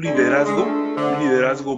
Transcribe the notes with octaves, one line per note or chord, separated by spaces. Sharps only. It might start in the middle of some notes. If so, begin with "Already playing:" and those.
A3 D4 F4 G#4 D5
G#3
G#3
A3 E4 G#4 B4
G#3
A3
D4 F4 B4
D3 C5 E5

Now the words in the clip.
liderazgo, un liderazgo